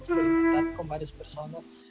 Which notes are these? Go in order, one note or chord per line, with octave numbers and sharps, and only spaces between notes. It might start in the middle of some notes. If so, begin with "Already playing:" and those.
F4
E4